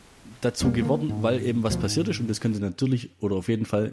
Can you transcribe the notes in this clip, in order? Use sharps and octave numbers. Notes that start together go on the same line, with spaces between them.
G#1 E2 G3 A#3
D3 A#3
G#2
D2 B2 F3
G#2